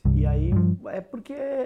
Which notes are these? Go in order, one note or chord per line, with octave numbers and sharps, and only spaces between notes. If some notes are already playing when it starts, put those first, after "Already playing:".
C2 G2
G2 F3